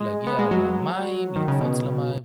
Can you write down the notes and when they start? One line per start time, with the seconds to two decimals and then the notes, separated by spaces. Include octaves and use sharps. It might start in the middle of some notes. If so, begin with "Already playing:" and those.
Already playing: G#3
0.27 B3
0.39 G#3
0.51 F#3
1.36 D#3
1.48 C#3
1.60 B2